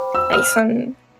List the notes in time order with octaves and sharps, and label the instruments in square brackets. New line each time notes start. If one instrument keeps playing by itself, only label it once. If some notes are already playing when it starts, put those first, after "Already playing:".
Already playing: [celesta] C5 G5 B5 D6
[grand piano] E6
F6